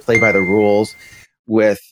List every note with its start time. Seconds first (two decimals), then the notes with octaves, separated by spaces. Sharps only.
0.15 C7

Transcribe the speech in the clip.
play by the rules with